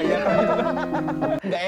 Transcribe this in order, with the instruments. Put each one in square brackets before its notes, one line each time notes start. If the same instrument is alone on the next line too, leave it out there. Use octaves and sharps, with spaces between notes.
[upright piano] G#3 D5
E5
F3 D#5
C4
D#3
C#3 D#5